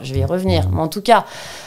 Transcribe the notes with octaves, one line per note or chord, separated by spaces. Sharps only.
F#2
F#2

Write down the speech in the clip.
Je vais y revenir. Mais en tout cas,